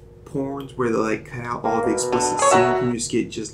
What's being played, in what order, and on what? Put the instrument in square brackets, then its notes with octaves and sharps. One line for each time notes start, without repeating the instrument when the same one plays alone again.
[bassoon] A#3
B2
[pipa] D3
G#4 C#5
[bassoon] F#4 [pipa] E5 F#5 A#5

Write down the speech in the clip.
porns where they like cut out all the explicit scenes and you just get just